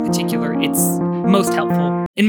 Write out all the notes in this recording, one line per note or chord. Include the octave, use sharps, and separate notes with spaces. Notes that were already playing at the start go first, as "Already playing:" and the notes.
Already playing: A#3 D#4
F3
A#3
C#4
F3
F3
A#3
F4
F3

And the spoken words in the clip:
particular, it's most helpful, in